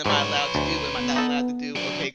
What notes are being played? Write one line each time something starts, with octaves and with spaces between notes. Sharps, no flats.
G#2 G3 B4 C#5
D2
B3
D#4 A4
F#3 D4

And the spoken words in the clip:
am I allowed to do? What am I not allowed to do? Okay,